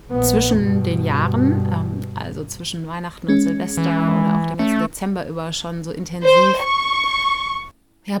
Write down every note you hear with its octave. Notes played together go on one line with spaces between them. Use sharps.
A#1 B3
G2 B2
G#3 C#4
E3
A3 C#4
C5
C#6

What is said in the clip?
zwischen den Jahren, ähm, also zwischen Weihnachten und Silvester oder auch den ganzen Dezember über schon so intensiv ja,